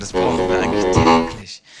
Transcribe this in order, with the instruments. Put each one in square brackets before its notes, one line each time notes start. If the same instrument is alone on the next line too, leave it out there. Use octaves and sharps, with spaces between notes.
[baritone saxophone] F#2
E2
F#2
F#2
E2
G#2
F#2
E2
E2